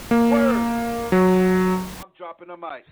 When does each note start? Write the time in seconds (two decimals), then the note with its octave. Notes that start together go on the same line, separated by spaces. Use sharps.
0.11 A#3
1.12 F#3